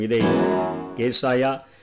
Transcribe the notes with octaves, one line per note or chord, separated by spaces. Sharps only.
F#2 E3 G#3 B3 E4